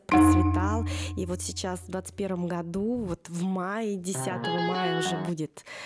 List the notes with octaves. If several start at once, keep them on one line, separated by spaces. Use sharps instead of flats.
F2 D#4
C3
A#2
G#4
G#4
F#4
F#2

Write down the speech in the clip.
процветал. И вот сейчас, в 2021 году, вот в мае, 10 мая уже будет